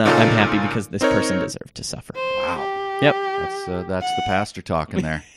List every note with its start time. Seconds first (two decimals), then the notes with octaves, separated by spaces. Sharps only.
0.05 A#2 C#3 C#4 D#4 F4 A4
1.01 C4 D#4 A#4 C#5
2.15 C5
2.59 G4
4.01 F#5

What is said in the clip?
A, I'm happy because this person deserved to suffer. Wow. Yep, That's uh, that's the pastor talking there.